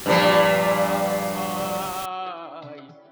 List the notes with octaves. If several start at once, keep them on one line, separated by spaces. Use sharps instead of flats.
G2 A#2 F3